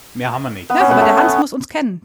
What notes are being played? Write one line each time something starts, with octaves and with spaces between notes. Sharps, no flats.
B3
C#4
B3
A3
B3